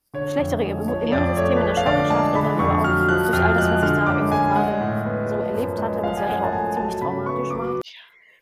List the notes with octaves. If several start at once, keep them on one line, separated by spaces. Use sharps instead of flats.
D3 C#5
F2
G#3
F3 C#5
F2 D5
A3 C#5
B4
F3 C#5
F5
D3 D5
G#3 A5
D3 B5
F2 C#6
F#3 F6
F3 F#6
F2 F6
G#3 F#6
D3 F6
F#2 D6
G#3 G#5
G#3 F#5
A2
B3
F3
F#2
G#3
F3 F5
G#5
F#2 F#5
A5
A3 G#5
F#3 A5
C#3 B5
B3 C#6
F#3 D6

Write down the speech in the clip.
schlechtere Immunsystem ja. in der Schwangerschaft und dann mhm. aber auch durch all das, was ich da irgendwie gerade so erlebt hatte, was ja, ja. doch auch ziemlich traumatisch war. Ja.